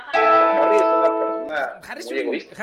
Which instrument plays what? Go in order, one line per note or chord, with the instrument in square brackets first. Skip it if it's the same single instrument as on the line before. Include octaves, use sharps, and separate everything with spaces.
[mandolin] E4 G4 A4 B4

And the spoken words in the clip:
O sea, Harry es una persona Harry es, muy un, egoísta.